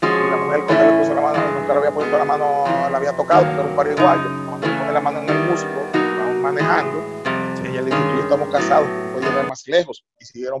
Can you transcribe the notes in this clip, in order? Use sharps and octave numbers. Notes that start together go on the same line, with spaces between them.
F3 G#3 C#4 F#4
A2 E3 A3 C#4 E4
G2 E3 G#3
B2 G#3 B3
F2 C3 E3
G2 D#3 F#3 A#3
F#2 C#3 D#4
C#3 E3 A3 C#4
D#3 G3 B3 E4
B2 F#3 A#3 D#4 F#4
A2 E3 G#3
F2 C3 G3
G2 D#3 G#3 C#4
A2 F#3 B3
F#2 D3 G#3 B3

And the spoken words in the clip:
y la mujer cuando él le puso la mano, nunca le había puesto la mano, la había tocado porque era un pariguayo, cuando le pone la mano en el muslo que van manejando, ella le dice, tú y yo estamos casados, tú puedes llegar más lejos y siguieron